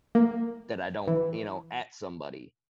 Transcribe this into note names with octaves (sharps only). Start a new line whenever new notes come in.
A#3
E3